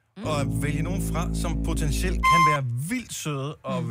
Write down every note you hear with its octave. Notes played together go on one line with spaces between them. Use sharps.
A1
C6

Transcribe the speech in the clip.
mm. at vælge nogen fra, som potentielt kan være vildt søde, og mm.